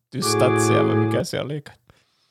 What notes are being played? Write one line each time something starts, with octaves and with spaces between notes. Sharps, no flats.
A2 F#4 G#4 D6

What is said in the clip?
statseja vai mikä se oli?